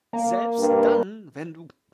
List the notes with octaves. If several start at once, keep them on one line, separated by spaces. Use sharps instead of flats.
A#3
G2